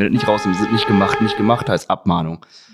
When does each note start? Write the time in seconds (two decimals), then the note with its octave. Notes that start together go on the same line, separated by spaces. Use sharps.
0.15 G#4 A4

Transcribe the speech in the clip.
Wenn das nicht rausnehmen, sind nicht gemacht, nicht gemacht heißt Abmahnung.